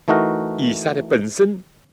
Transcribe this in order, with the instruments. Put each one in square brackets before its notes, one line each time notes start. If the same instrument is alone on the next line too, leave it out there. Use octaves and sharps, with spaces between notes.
[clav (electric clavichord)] E3 A3 D#4 F#4 A#4